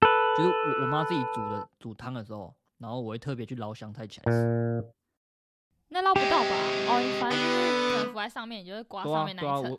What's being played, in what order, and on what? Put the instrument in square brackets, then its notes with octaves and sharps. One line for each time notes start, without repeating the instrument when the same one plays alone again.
[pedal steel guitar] A4 B4
[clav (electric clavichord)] A#2
[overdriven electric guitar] C3 G#3 [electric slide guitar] G4
[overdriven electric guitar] D3 [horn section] B3